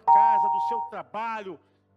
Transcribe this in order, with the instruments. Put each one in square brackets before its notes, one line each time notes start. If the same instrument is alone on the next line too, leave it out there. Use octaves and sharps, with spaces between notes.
[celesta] G5 A#5